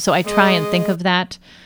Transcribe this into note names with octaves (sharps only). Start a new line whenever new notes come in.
G#3 D#5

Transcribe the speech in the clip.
So I try and think of that